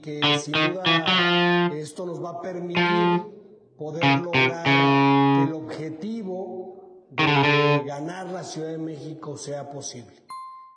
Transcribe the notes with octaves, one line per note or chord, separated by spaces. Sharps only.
D3
D#3
E3
F#3
F3
F3
C#3
C3
C#3
D#3
D3
C#3
D3